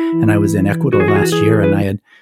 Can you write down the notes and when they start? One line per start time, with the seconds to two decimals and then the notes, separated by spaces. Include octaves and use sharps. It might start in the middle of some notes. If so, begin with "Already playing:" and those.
Already playing: E4
0.14 E3
0.93 E3 F#4
1.00 G#4
1.08 F#4
1.16 G#4
1.22 F#4
1.32 G#4
1.64 B4